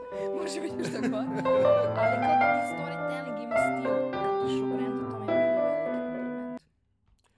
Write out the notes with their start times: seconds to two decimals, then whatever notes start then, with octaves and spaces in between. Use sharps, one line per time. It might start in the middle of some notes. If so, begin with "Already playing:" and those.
Already playing: B4
0.12 G3
0.40 G3
0.69 B2
0.98 C4
1.27 F3
1.45 C5
1.55 A2
1.65 D5
1.84 A2
1.97 E5
2.03 F5
2.13 B3
2.22 G5
2.41 D4 F5
2.70 E3
2.98 D4
3.27 D4
3.51 E5
3.56 C3 F5
3.85 D4 C5
4.13 G3 G4
4.42 C3
4.71 B3
4.99 A2
5.28 B3 E4
5.57 D4
5.86 B3
6.15 B3